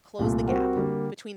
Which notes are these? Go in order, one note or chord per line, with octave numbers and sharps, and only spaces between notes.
C2 A#2 A3
G3 C4 F#4 A#4
D3 G3 A#3